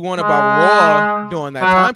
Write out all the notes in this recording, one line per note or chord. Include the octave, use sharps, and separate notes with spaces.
G#3
F#3